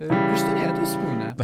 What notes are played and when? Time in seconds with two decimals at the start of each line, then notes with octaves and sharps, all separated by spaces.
0.10 C#3 E3 G3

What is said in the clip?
Wiesz co, nie, to jest spójne.